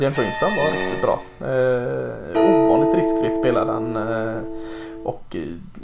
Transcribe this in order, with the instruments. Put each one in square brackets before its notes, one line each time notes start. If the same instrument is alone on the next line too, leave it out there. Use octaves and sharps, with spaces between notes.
[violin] D#5 A5
[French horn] F#2
[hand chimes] E4 A4 E5 A5